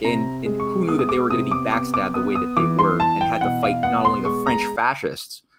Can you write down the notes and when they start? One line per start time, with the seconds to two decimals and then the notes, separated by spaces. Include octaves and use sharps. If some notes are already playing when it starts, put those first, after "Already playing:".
0.04 C3 A#5
0.46 G#3
0.60 C#6
0.88 B3 D#6
0.99 D#6
1.09 D6
1.30 C3 D#6
1.51 D6
1.72 B3 D6
1.94 D6
2.14 B3 D#6
2.35 D#6
2.57 E3 D6
2.79 C6
3.00 E3 A5
3.21 G5
3.41 B2 F#5
3.63 F5
3.83 B3 F#5
4.05 C6
4.25 G#3 C#6
4.47 A#5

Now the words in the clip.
And, and who knew that they were going to be backstabbed the way that they were, and had to fight not only the French fascists